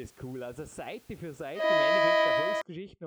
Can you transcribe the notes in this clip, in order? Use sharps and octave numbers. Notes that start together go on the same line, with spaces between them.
E4 D#5